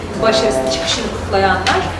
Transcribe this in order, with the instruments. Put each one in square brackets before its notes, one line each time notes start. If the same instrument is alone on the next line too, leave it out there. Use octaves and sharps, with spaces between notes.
[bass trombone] C3 [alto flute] E5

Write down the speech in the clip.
başarısını çıkışını kutlayanlar.